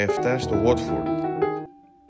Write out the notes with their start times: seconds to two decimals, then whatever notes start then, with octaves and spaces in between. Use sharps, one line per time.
0.08 G#4
0.17 D#3 F#4
0.42 E1
0.53 E4
0.65 D#2
0.88 D#3 E4
1.06 E4
1.12 D#3
1.24 F#4
1.36 D#3
1.42 G#4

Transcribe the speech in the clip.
17% στο Watford.